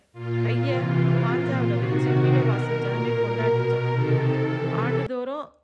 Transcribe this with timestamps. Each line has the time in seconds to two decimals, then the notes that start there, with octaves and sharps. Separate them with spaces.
0.12 A#2 F4
0.66 C3 E3
1.20 A#2
1.74 C3 D#3 F#4
2.28 B2 A#4
2.83 A#2
3.36 B2
3.90 C3 D#3 A4
4.45 C3 E3